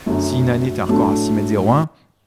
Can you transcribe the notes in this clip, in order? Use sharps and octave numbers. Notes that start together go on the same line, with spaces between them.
F#2 D3 A3
A2 F#3 A3 D4 A4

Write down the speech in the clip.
si une année, tu as un record à 6 mètres 01,